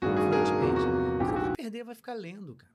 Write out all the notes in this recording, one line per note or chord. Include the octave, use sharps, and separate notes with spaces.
A1 G2 D#3 G3 F#4 G#4
F#4 G#4
G#4 A#4
E2 C3 F3 A#3 F#4
F#4
A#1 G#2 F3 G4
F#4